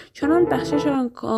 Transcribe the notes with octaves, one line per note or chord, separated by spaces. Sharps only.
D#2 G#4 A#4
C#3
A4 B4
E3
C#3 A4 B4